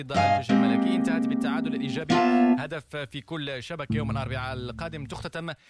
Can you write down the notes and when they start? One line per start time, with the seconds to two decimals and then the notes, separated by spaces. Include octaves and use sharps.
0.14 G2 D#5 F5 G#5
0.49 G#3 A#3 C4 G4 D#5
2.10 A#3 B3 F4 C#5 E5 A5
3.90 C#2 A2